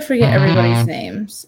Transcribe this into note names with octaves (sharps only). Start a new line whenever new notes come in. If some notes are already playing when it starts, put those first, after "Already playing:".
C#3
A#2
C#3
E3
A#2